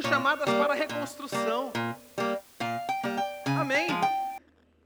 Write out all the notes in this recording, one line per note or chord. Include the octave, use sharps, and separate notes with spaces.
A#2 C#5
G3 A#3
A#2
G3 A#3
A#2
G3 A#3
A#2 F5
G5
G3 A#3
G5
C#3 G#5
G#5
F3 G#3
G5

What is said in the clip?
chamadas para a reconstrução. Amém?